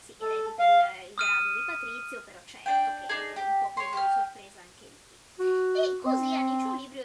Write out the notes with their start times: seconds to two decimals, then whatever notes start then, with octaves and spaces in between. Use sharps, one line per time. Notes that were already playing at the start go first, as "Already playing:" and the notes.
0.21 A4
0.59 F5
1.18 D#6 F6 D#7
2.66 D4 G5
3.09 D4 D#4 G#4
3.36 G4
3.77 C#5 C6
3.93 G4 F6
5.39 F#4
6.05 C4